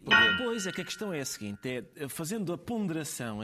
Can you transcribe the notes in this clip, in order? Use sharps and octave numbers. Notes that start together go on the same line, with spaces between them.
F6 F#6 A#6 D#7 F#7